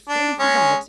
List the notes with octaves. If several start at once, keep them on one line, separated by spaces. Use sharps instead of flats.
D4
G#3 C#4